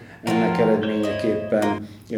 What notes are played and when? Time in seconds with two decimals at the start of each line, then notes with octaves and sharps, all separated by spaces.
0.27 F3 F#3 C4 F4 A#4
0.83 C5 C#5 G6
1.03 E4 D#5
1.62 A#3 F4